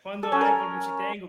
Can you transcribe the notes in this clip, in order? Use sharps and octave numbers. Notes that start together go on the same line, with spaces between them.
A4
C#4
A#4